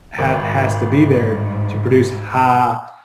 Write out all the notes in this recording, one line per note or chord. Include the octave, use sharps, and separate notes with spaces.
G#1 G#2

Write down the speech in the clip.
ha- has to be there to produce high